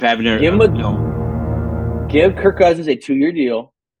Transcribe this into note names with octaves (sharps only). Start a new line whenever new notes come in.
A1 D#2 A#2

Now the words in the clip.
Of having a, give him a, you know, give Kirk Cousins a two year deal,